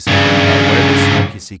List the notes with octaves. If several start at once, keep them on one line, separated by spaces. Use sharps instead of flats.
G2 C#3